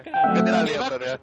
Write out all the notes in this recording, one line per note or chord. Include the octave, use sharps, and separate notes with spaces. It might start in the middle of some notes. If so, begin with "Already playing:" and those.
G5
F#3 A3 C4 E5 F#5